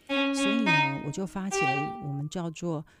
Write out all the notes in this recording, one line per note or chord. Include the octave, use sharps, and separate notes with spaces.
C#4
C#4
D#4
G4